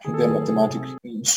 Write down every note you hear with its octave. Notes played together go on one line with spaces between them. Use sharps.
D#3 G#4
A4
G#4
F#3
C3 G#4
C3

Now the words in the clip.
der Mathematik